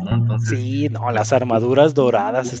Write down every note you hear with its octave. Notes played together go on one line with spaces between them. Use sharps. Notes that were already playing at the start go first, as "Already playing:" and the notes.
A#2
A2
C3
A3
C4